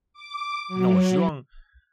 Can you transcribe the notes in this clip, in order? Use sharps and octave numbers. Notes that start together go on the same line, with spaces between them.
D6
F#3